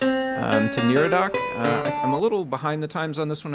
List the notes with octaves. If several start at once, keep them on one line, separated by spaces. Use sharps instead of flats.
C4
C#4
A#3
G3
B4
D3
D4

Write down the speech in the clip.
Um, to Neradoc, uh, I, I'm a little behind the times on this one.